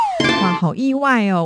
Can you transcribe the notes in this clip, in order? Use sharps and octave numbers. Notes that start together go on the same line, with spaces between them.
A5 C6 D6